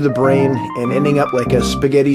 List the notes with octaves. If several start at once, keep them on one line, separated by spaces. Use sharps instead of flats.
D#5
A#2 F3 C4 D#4 F5
A5
A#5
C6
C3 G3 C4 D6
D#6
D6
C2 C3 G3 A#3
D6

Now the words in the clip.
the brain and ending up like a spaghetti